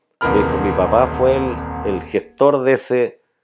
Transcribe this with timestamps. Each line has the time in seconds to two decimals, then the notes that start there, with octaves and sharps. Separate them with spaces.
0.21 D#1 C2 E3 A#4 B5 F6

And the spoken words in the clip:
Me dijo, mi papá fue el, el gestor de ese